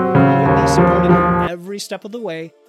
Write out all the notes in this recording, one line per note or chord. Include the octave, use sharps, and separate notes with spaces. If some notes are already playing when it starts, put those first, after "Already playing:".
Already playing: F#3 C4
C#3
D#2
F3
F3